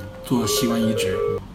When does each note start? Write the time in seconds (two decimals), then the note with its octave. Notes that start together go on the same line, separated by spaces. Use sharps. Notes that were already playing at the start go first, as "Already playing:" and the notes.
Already playing: C5
0.36 G4
0.44 G#4
0.57 C5
0.70 C#5
0.82 C5
0.96 A#4
1.13 G#4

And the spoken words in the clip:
做器官移植。